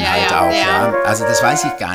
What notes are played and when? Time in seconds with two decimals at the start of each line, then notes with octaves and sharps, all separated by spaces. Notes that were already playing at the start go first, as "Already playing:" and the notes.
Already playing: G#5
0.12 G4 A#4
0.38 E4 G5
0.51 F5
0.65 G4 A#4 D#5
0.79 D5
0.91 F4 C#5
1.17 A#4 C#5 D5
1.44 F4 F#5
1.61 F#5